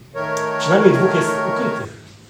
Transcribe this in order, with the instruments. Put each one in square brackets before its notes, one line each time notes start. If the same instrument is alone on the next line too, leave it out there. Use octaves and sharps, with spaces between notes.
[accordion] D#3 A3 A#4 C#5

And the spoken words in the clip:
Przynajmniej dwóch jest ukrytych,